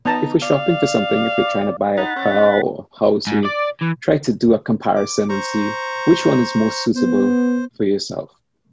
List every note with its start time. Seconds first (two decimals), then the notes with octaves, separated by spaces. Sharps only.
0.06 B3 D#4 A5 A#5
0.42 D5 F5
1.98 D#4 F#5 B5 A6
2.16 C#4
3.27 G#2
3.45 D5
3.81 E3
4.96 D6
5.29 C5 A#5 C#6
6.96 B3 C5